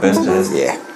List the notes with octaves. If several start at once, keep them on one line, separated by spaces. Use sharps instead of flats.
C#4
G#3
E4
C4
F#4